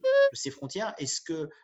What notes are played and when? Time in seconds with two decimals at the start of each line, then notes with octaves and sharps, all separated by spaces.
0.04 C5
0.12 C#5